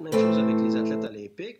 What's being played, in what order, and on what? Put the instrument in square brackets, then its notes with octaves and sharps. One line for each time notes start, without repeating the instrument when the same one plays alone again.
[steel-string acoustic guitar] A2 E3 A3 C4